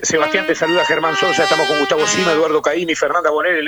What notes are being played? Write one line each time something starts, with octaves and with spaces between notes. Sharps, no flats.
D#4
A#5
G4
G#3